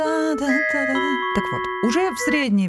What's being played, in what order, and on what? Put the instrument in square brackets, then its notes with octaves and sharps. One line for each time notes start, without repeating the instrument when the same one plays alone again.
[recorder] A4
[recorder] D#5 [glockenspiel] G#6 B6 C7
[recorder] F#4 [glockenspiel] B5 E6 G7
[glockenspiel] C#6
[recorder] B4 [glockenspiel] B6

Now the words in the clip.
Так вот, уже в средние